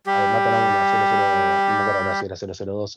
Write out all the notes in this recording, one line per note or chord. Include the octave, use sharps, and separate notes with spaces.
G3 G4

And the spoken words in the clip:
Ahí matan a uno, a 00, no me acuerdo ahora si era 002